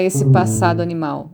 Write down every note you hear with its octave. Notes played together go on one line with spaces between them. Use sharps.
C#3
C3
A2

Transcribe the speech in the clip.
esse passado animal,